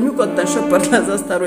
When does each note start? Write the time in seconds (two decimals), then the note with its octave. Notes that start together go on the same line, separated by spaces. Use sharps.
0.15 F3 A3 C#4 D4
0.66 F3 C#4